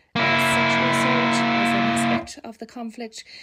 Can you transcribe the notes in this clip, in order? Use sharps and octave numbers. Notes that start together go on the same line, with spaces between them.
A#3 E4